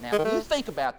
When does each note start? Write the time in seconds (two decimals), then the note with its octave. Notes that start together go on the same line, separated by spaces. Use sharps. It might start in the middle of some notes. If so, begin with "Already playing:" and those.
0.13 G#3
0.19 D#3
0.25 A3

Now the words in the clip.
now. You think about